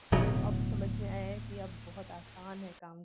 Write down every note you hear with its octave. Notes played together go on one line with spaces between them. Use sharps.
D1 B2 F#3